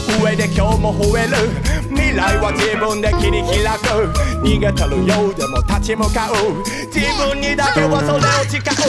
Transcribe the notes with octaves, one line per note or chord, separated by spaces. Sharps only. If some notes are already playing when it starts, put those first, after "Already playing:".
E3 G3
C4
E5 G5
F#3 C4 D4 A4 D5
A#3 B3 D#5 E5 F#5
F4
C6
C2
G6
F#2
D#6
G#5
D#3
D3
E6